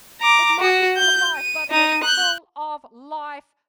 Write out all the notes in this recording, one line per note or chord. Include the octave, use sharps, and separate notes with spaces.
A#5 D6
F#4
G6
D#7
D#4 D#7
F#6 G6